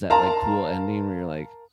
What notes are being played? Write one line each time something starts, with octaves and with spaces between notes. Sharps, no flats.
A#4 F5 A5 A#5 C6